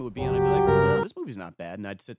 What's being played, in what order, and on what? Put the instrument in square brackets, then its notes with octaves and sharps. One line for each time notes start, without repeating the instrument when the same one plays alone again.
[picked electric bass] G1 C#2 [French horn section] F#3 G4
[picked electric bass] G1 G2 C#3 [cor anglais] A#4